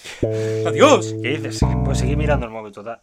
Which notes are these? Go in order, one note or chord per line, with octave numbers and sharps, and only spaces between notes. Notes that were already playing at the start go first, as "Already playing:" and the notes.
A2
B1 D3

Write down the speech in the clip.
¡Adiós! ¿Qué dices? Seguí- Pues seguí mirando el móvil total.